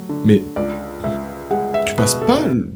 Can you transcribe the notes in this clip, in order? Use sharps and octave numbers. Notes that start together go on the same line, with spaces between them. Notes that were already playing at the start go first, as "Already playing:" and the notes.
Already playing: F#3 A3
D3
C#2 D5
C#2 E5
G#3 F#5
E5
B2 B4
A4